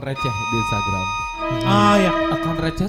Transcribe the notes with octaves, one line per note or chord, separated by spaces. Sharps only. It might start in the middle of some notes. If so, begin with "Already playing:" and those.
A#5 D#6
E4 D#5 D#6